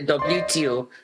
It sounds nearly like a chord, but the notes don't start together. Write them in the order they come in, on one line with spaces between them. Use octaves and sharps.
C6 D5 C5 D#5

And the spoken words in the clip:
WTO